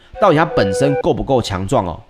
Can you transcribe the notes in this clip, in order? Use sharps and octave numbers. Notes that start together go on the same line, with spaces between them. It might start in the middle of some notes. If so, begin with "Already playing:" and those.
C5 F#5
B4
G5